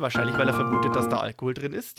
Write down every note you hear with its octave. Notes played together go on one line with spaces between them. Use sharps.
A#2 F6
F6
A#2
D6
A#2 C6
D6
A#2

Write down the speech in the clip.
wahrscheinlich weil er vermutet, dass da Alkohol drin ist.